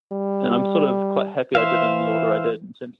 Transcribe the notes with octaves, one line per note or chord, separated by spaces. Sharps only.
G3
E3 C5 E5 F5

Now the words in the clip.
and I'm sort of quite happy I did in the order I did in terms